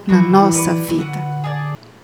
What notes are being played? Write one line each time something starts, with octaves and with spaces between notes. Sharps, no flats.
F#3 D4 F#4 B4
E3
D3
E3
F#4 B4 D5
E3
D3 F#4 B4 F#5
G#4 D5 A5